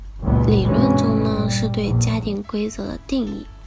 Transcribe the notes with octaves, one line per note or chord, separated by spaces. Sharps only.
F#1 C#2 A#2 B3
G2 B2 E3 G#3 C#4
A#2 G3
A#1 E2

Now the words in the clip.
理论中呢，是对家庭规则的定义。